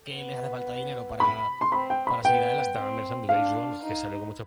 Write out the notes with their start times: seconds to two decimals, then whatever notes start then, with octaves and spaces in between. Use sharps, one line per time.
0.15 B3
1.20 B5
1.61 C6
1.72 C4 B5
1.90 G5
2.07 B5
2.25 B3 G5
2.77 C4
3.29 D4 F5
3.82 D#4